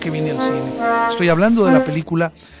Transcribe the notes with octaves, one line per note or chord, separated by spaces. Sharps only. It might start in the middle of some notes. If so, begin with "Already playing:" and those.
Already playing: C3 D#3 A#3
C4
A#3
C4